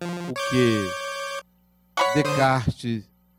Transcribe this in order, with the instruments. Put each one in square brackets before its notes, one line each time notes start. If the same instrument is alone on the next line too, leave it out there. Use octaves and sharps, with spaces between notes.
[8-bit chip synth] F3
C#5 D6 G6
[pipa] C#5 B5 C#6 [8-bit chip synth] F#5 B6
[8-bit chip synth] D3 C5 D#6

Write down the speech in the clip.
o que Descartes